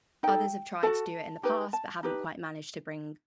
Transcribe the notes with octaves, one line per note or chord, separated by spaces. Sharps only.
D#4 A4 G5
F#4 A4 A5
D#4 G4 B4
A5
D#4 G4 B4